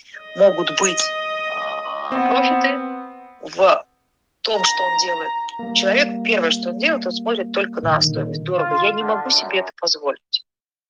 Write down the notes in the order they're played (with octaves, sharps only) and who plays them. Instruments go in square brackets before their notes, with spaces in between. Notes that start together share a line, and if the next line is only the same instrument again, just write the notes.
[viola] D#5
[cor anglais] B3 [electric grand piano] C4
[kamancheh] A#5
[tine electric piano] G3 A#3
[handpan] A#2 D3 D#3
[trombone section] F4
D3
F#2